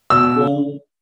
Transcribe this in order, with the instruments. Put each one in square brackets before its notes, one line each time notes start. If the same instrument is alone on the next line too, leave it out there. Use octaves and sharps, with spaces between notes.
[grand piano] B2 E6